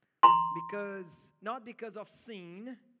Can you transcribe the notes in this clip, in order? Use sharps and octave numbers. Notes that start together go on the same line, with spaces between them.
A#5 C6